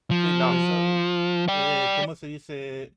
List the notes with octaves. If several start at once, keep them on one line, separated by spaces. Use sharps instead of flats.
F3
D5 G5